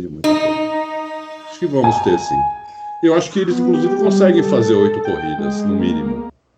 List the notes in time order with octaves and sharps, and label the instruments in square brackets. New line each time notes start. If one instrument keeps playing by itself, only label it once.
[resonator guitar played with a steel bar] D#4
[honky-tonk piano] G#5
[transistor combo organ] B3
G4
G3
A4
G5
G#3
A#3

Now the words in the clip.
de muita coisa. Acho que vamos ter sim. Eu acho que eles, inclusive, conseguem fazer oito corridas, no mínimo.